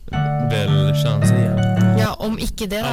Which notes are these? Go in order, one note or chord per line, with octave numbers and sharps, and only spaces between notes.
D3 A3 F#5
D3 A3
A2 F#3 A3 D#5
F#5
A2 F#3 A3 F#5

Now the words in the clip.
vil kjenne igjen i. Ja, om ikke det, da.